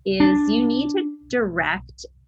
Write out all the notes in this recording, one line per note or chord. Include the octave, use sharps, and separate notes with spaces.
D4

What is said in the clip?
Is you need to direct